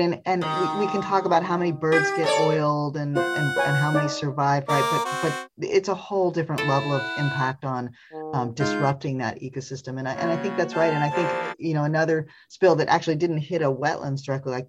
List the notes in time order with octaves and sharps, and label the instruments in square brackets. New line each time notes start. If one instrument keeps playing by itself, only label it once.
[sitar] D#3
G4
A4 C#5 D5
[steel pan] F4 C5 [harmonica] F#5
[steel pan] B4 C#5 G#5
D#4 D5
[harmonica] A#3 A#4 D6 [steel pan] D#5
[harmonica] C4 F#4
[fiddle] E4 [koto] A4
[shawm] F#5
[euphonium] D#3
[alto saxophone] G#3 [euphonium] D#4 [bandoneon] F4 F5 G6
[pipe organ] C#3 [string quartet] A#3 F#4 [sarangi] C#5
[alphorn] G#3 [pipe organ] F5 G6 [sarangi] A5
[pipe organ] E3 F3 A#3 [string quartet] G4 D5 A6 [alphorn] C5